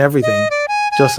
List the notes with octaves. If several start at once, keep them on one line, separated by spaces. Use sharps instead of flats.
D#5
D5
G#5
G#5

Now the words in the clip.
everything just